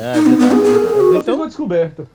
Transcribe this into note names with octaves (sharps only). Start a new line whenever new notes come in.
D#4
B3
B3
G#4
G#4
A#4
G#4
F#4